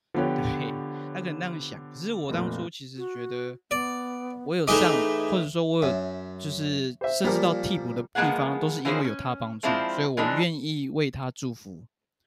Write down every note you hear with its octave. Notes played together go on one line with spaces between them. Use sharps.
D3 F3 B3 G4 C#5
F1 A#2
F#4
B3 D5
A2 E3 D#4 G#4 D#5 D6
F#2 E5
C5 E5
A#2 F3 G3 A#4
F3 G#3 A#3 B3 G#4 F#5
E3 F3 A#3 C#4 G#4 C5
C#4
F3 G#3 C4 D4 E4 F4
E3 F3 G#3 D4 D#4